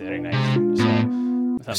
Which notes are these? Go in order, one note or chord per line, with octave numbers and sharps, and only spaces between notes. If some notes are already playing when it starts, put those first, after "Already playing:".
Already playing: D4
B2
C3 G#3
F4
A2 B3